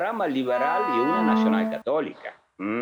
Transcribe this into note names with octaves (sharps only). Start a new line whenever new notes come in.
B3
A3